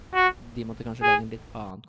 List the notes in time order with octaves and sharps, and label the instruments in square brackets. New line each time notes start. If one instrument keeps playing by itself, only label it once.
[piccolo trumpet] F#4
G#4